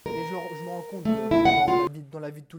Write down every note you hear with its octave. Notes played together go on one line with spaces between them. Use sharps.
A#4
A3
E4
F#5
F4